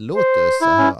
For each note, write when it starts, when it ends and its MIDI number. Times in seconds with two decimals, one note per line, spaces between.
0.16 0.57 72
0.61 0.89 64
0.78 0.88 61